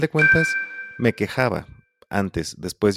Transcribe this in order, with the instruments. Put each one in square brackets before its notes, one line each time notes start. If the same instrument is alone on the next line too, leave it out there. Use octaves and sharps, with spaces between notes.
[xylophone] G6 D7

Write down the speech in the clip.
de cuentas me quejaba, antes. Después